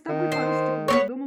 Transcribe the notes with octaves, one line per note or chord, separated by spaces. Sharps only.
D#3
C5
B3 C4 C#5